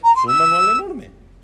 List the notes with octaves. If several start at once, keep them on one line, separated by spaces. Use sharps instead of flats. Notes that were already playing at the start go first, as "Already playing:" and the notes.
A#5
C6
E6